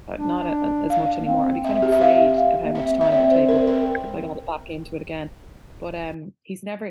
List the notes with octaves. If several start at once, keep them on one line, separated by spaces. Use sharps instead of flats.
D4
F5
A#3
C4
C4 E5
G4
E5
F5
A#3
C4 E5
E5
C4 D5
C5
A#4
A#4